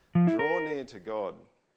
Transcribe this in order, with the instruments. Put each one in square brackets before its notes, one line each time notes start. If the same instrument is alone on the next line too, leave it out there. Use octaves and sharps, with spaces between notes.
[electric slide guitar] F3
E4
A#4